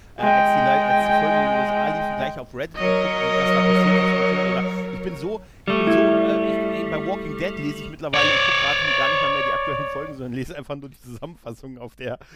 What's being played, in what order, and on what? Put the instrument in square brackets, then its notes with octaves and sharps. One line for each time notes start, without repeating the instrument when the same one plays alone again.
[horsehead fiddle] G#3 G5
[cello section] F#3 A#4 C#5 [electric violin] D#5
[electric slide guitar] G3 A3
[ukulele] E4
[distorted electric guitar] C#5 D5